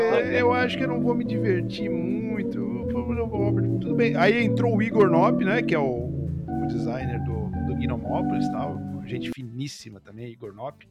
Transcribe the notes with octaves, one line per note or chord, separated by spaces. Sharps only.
G2 F#3 C#4 E4 B4
C#5
D5
E5
D3 G3 B3 E4 D5
A#2 G3 C#4 E4 B4
B2 G3 B3 E4 B4
B2 G3 A#3 C#4 A#4
E2 B2 A#3 B4
A#4
A#2 F#3 C#4 E4 G4
D3 A#3 C#4 A#4
A#2 G3 A#3 C#4 B4
D3 F#3 B3 E4 D5
D3 A#3 C#4 E4
E2 C#3 E3
D3 A#3 C#4 E4 F#5
E2 C#3 F#3 G5
E2 D3 A#3 C#4 G5
D3 G3 B3 D4 F#5
G2 D3 G3 C#4
B2 F#3 B3 E4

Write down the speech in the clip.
eu acho que eu não vou me divertir muito. Tudo bem. Aí entrou o Igor Nop, né? Que é o, o, designer do, do Gnomópolis tal. Gente finíssima também, Igor Nop.